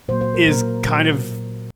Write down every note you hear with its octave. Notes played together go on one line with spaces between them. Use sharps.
A#2 F#3 A#3 C5
C5
A#4
A#2 F#3 A#3 A#4
A#2 F#3 A#3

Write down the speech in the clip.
is kind of